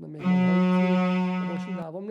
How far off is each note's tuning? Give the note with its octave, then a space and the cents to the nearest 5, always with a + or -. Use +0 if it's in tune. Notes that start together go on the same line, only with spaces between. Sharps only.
F#3 -25